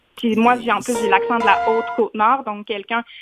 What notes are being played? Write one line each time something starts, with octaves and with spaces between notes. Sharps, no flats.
A#4 A#5
F5 B5